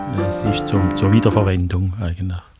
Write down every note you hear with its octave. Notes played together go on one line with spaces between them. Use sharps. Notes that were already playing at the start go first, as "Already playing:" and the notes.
Already playing: G2 G5
F3 D5
D3 F5
G2
G2
F3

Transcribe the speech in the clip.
Es ist zum, zur Wiederverwendung eigentlich.